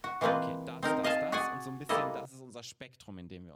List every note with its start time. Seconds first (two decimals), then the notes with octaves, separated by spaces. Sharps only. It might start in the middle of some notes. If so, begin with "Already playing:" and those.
0.04 F#4
0.21 E3 G#3 A#3 C4 F4 B4
0.83 C4 D#4 A#4
1.04 G#4 D#5 F5 G#5 A5
1.32 F#4 G#4 D5 F#5 G#5
1.89 G3 G#3 A#3 E4 A4 D#5